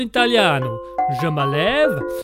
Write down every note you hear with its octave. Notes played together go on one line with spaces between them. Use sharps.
F4
C5
C6
F#5
C6
C#6
A4
C5
F4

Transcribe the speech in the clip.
italiano, je me lève.